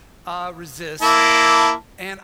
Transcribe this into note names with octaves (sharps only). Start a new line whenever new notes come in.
A#3 E4 A5